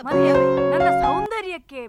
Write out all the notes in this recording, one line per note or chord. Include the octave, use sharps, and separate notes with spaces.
C#3 F#3 C#5
C5
C#5
F5
G#5